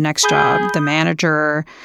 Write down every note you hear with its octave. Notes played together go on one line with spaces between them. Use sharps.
G#4 B5 D#6 G6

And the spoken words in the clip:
next job, the manager,